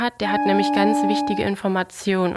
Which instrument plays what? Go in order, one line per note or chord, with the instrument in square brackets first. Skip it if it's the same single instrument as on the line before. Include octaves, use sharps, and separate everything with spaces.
[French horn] D4 [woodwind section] G#5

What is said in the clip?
hat. Der hat nämlich ganz wichtige Informationen